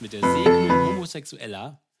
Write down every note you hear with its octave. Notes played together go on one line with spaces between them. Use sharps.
F2 B4
F2 A4
F2 B4